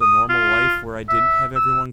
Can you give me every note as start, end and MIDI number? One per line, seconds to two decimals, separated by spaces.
0.01 0.23 87
0.29 0.80 65
1.09 1.45 76
1.56 1.81 88